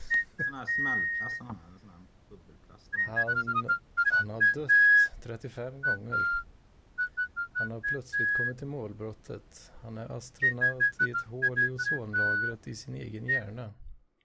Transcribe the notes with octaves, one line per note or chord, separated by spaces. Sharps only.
A#6
G#6
A#6
G#6
A#6
G#6
F#6
F6
F6
D#6
F6
F6
G#6
F#6
G#6
G#6
F#6
F6
F#6
F#6
F6
F#6
G#6
G#6
A#6
G#6
G#6
F#6
F6
G#6
G#6
F#6
G#6
F#6
A#6